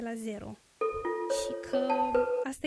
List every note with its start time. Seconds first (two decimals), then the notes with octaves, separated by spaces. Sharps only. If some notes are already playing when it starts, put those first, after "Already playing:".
0.81 A4
1.05 F4
1.30 C#5
1.73 C#5
1.90 A5
2.15 B4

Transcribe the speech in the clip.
la zero și că asta